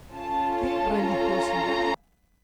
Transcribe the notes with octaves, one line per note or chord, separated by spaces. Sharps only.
C#4 F4 A4 A5
A5
A#5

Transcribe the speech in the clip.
Qué religiosidad.